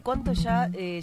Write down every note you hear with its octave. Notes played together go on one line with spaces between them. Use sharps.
A#3
F3
E3
F3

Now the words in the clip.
cuánto ya eh,